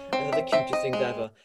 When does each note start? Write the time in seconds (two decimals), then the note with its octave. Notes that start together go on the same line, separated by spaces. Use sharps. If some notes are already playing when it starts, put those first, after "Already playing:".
Already playing: C#4
0.13 C4
0.33 E5
0.52 C4 E5
0.73 D#5
0.93 G#3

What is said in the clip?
and they're the cutest things ever.